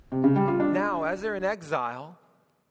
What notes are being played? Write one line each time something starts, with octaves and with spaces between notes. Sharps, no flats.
C3
C#3
G3
F4
D4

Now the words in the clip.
now, as they're in exile,